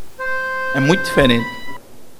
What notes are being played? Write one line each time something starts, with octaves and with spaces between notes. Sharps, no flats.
C5
B5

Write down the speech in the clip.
É muito diferente.